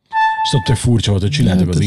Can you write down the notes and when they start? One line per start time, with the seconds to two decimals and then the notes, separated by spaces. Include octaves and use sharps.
0.14 A5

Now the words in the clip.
És tudod, tök furcsa volt, hogy csináltuk hát az ez...